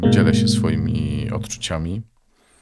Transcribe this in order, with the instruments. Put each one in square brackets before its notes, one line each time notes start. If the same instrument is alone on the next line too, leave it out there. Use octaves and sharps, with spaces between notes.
[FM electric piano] G#2 B2 G#3 A#3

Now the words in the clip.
dzielę się swoimi odczuciami.